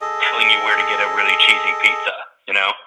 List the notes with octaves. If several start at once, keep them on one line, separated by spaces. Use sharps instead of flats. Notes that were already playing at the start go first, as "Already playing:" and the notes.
G#4 A4 D#5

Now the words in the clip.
telling you where to get a really cheesy pizza, you know?